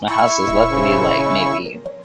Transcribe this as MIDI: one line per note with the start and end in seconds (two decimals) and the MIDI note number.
0.11 1.57 64
0.11 1.57 85
0.11 1.57 88
0.69 1.11 49
0.69 1.11 72
1.15 1.51 49